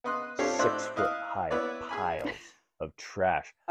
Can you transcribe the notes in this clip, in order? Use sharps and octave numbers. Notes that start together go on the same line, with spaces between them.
B3 B4 D#5 C6 F#6
C4 D4 F4 G4 A4 C#5
A2 D#4 C5 D5 E5 F#6
E4 D#5 F5 F#6
B3 E4 B4 C#5 D5
G#4 G#5 B5